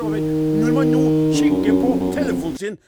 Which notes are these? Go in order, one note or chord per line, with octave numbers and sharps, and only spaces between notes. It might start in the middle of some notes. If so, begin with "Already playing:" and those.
D#3
D3
F#2
F#2
F2
F#2
F2